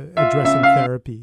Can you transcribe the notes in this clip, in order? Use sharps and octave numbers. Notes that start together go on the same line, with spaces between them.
F4 E5
C#3 E5
F5